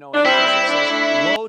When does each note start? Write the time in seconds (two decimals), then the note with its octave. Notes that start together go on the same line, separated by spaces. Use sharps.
0.14 D4
0.25 G3 C4 E4
0.46 G3 C4
0.63 C4
0.68 A3 D4
0.89 A3 D4